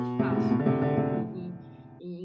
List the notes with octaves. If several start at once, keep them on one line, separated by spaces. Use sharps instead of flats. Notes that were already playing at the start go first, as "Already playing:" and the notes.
Already playing: B2
C3
G#2
A2
B2
D3
C3
D3
C3
A2